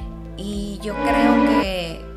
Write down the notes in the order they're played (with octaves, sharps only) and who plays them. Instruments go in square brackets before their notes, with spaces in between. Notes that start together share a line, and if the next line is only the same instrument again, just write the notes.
[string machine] A#3 D4 [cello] C#4 B4